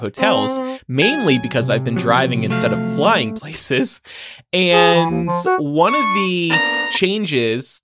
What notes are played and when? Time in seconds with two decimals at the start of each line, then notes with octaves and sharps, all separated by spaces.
0.18 C4
1.02 F#3 G#5
1.59 C3
1.96 F3 F#3
2.50 A3 F5
4.73 G#4
4.94 E3
5.10 D#2
5.26 F3
5.46 F#4
5.88 D4 C#6
6.50 A#3 B3 D4 A#5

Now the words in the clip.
hotels, mainly because I've been driving instead of flying places. And one of the changes